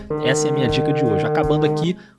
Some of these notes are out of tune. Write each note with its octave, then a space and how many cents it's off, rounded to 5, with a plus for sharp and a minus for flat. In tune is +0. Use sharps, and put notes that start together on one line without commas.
D#3 -40